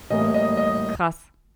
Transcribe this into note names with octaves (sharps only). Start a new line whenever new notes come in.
A2 E3 G3 A#3 D#5
D#5
D#5